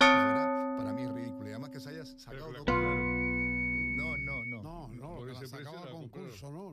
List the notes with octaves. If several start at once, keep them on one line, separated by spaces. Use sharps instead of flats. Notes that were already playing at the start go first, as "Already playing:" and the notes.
C4 C#5 A5 D#6 A6 C#7
B1 B3 F4 C#7